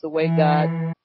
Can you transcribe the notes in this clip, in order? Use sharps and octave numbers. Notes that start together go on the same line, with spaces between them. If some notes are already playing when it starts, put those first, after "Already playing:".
E3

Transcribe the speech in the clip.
the way God